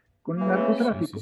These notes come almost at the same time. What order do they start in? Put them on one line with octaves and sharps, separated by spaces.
A#3 E3 C#3 A3 C4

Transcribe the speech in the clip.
con el narcotráfico.